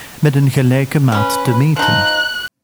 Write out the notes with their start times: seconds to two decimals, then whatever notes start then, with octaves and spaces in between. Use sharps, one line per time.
1.12 C#4 B4
1.76 F3 D#4 F#6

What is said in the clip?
met een gelijke maat te meten.